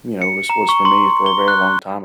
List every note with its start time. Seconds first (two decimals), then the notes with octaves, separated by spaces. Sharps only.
0.22 C#7
0.49 A#5
0.69 C#6
0.85 C6
1.26 G7
1.48 F#6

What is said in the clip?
You know, was was for me for a very long time.